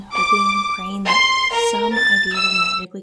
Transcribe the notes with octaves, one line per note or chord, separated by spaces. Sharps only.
D6
C6
A#4
A6
E6